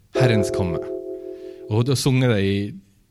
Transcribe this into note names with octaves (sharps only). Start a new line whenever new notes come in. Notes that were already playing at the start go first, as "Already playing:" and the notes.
E4 F#4 G#4 C5 E5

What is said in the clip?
Herrens komme. Og Hun hadde sunget det i,